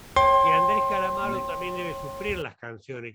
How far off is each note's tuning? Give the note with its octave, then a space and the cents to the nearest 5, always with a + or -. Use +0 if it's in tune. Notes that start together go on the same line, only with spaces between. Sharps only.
C#5 -25 G5 +0 C6 +20